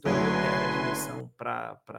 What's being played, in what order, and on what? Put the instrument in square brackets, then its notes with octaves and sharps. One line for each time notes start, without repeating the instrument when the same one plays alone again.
[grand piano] F#1 F#3 [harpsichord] A2 D3 [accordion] B4 G#5 C6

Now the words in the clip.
tornou terra de missão para